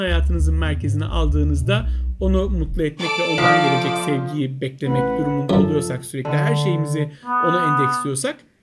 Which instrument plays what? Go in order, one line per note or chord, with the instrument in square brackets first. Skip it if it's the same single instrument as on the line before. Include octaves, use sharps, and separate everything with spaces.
[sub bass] C#2
D2
E2
G#2
A#1
D#2
B2
B1
C2
B1
D#1
[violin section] A4 D5 D6
[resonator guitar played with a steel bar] F3
[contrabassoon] A1 [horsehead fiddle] B4 F#5
[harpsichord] F#2 [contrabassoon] F3 [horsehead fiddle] A4
[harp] D3
[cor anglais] B3